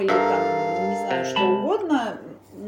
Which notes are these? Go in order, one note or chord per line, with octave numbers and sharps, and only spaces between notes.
G2 A4 A#4 E5 F5 A#5
C3
G#3 A5 B5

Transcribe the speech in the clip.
или там, не знаю, что угодно,